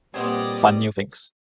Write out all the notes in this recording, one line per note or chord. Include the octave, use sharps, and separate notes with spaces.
A#2 G3 B3 C4 G#4 D5 D#5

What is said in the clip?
fun new things.